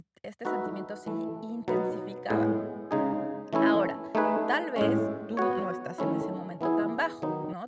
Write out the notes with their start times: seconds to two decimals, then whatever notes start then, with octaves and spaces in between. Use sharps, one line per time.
0.45 A3 D#4 F#4 B4 E5
1.06 E3 A3 E4
1.68 B2 F#3 B3 D#4
2.30 A2 G#3 B3
2.91 C#3 G#3 D#4 G#4
3.53 E3 A3 C#4 E4
4.15 A3 D#4 G#4 B4
4.76 A2 G#3 C#4
5.37 B3 F#4 C#5
5.98 D#3 A3 C#4 E4
6.61 E3 B3 E4 G#4
7.22 D#3 F#3 B3 D#4